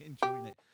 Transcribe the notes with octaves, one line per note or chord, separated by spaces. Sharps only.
G4